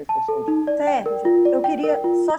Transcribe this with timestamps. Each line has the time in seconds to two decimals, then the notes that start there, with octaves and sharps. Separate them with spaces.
0.09 A5
0.28 A4
0.48 D#4
0.67 D5
0.87 G5
1.06 A#4
1.25 F4
1.45 D5
1.64 G5
1.84 A#4
2.04 F4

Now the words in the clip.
em função disso. Sérgio, eu queria só